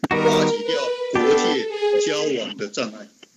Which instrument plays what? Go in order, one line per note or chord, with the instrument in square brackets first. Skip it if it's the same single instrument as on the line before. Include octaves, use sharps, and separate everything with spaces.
[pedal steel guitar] D#3 G3 B3 D#4 F#4 [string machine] A#4
[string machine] B4
[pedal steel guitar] B3 D4 G4 [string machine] A4
[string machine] G#4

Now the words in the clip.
化解掉国界交往的障碍。